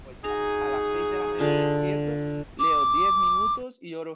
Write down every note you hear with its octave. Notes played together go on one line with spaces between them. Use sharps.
D#4 F#4 G#4 A#5
D3 F4 A5
D6